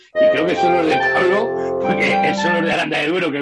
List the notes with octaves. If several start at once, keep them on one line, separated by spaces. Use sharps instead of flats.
F2 D#5
C3 G5
G5
C3 A5
F2
G3 G5
G5
G3
A5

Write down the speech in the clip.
Y creo que son los de Pablo, porque son los de Aranda de Duero que